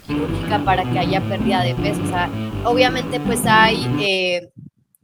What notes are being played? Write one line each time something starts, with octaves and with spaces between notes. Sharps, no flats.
E2 D3
G1 E3
G2 D3
C2
B2
E3
B1 D3 F3
A2
C2 A3 C4
B2
A1 D3 F3
G2 D3
A1
A2
G1
G2 D3
A1 E3
G2
D3
C2 G3 B3
C3 F3 A3
F3
C2 E3 G3
B2
D3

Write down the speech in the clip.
quirúrgica para que haya pérdida de peso. O sea, obviamente pues hay, eh,